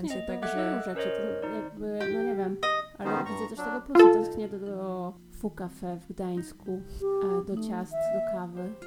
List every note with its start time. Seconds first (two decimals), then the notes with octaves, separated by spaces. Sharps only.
0.10 D#5
0.42 A4 E5 F#5 D6 F#6 G#6
0.57 D#5 E6 F#6
0.95 C#4 A#4 C5 C#5 D#5
1.42 D#4 C5 D5
2.00 G4
2.63 D#5
3.05 D#3 F#3 B3 C#4 D#4 C5
3.25 G2 A#5 C#6
3.57 F#3 D4
3.95 F4 A4
7.01 G4
7.51 A3
7.91 E5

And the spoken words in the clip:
momencie do tak, że wielu rzeczy, jakby, no nie wiem, ale widzę też tego plusy. Tęsknię do, do Fu Cafe w Gdańsku, e, do ciast, do kawy,